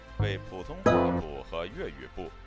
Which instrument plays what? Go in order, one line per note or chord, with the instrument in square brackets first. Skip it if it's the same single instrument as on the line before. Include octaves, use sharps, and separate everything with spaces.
[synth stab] G#1
[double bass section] F2 [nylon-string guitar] B4 [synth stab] D#5 E5 G#5